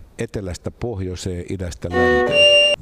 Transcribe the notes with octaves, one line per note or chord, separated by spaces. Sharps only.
B3 F#4
D5 F7